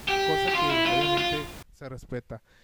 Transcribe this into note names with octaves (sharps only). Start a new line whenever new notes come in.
G4
G4
F4
E4
F4
F4
F4